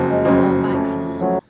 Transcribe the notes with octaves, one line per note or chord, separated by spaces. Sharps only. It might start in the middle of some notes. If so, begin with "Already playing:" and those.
Already playing: F#1 F2 C#3 F#3 C#4
G#3
F#1 F2 C#3 F#3 C#4
F2 F3 A3 C#4
F3 F#3 A3 C#4